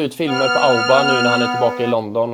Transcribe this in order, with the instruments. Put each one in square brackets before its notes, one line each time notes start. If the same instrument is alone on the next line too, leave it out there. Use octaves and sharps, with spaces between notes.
[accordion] B3 [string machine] F6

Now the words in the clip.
ut filmer på Auba nu när han är tillbaka i London